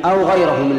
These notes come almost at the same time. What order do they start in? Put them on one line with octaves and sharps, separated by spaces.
F#4 E4 F5 D5 C5